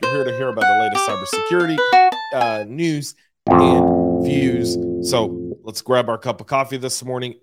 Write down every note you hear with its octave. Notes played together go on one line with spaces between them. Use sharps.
C5
F#5
G4
C#5
A4
F5
B4
F#4
A5
G#5
A1 F2